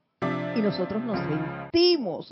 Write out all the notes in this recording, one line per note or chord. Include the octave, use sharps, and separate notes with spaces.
C3 F3 D4 D5 E5 D6
C#2 C#3 F3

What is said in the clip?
y nosotros nos sentimos